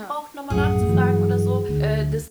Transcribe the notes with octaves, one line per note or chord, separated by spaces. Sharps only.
A#1 F#2 A2 G#4 F#5
G2 E3 F#3
D2